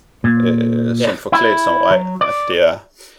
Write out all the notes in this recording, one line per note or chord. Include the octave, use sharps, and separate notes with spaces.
A#2
E4
F#3
D5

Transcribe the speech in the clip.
øh, som Ja. forklædt samurai, at det er